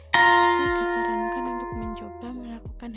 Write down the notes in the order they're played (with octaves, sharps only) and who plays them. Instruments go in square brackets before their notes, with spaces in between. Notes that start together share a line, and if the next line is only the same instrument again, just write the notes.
[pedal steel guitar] F4 A#5